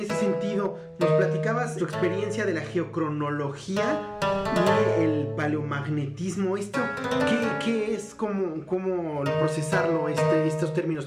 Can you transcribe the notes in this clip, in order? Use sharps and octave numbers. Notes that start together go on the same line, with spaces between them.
E3 E4
D#3 D#4
A2 A3
G#3
G3
A3
G#3
A2 A3
C#3 C#4
C4
B3
C3 C4
D3 D4
C#3 C#4
D#3 D#4
E3 E4
D#3 D#4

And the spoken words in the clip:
ese sentido, nos platicabas tu experiencia de la geocronología y el paleomagnetismo. Esto, ¿qué, qué es? ¿Cómo, cómo procesarlo, este, estos términos